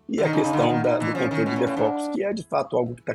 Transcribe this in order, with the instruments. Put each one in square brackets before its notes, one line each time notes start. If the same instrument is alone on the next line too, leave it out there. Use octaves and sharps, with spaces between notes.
[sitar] D3
[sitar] D#3 [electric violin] D#4
[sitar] C#3
C#3
D3
D#3
[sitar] B2 [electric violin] D#4
[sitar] E3
[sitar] F3 [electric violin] C#4
[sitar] D#3
B2
A#2
A2
[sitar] G#2 [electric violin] D4